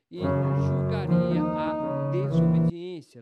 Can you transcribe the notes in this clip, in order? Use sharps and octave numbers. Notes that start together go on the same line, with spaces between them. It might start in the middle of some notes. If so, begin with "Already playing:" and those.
F#2 C#3
F#2
D#2 F3
D#4
C#3
A#1 E3